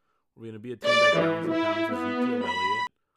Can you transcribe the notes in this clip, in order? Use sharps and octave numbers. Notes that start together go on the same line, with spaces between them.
D5
E3
E4
B3
B5